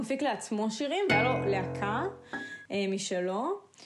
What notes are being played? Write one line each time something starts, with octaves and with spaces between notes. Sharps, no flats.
F1 F#5 C7 D#7
G#6